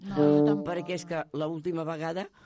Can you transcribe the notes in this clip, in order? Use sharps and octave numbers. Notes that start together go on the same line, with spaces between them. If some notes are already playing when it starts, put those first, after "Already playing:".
D3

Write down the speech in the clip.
No, jo tampoc. Perquè és que l'última vegada